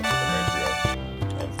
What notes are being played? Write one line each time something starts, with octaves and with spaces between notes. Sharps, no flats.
D5 F#5 A5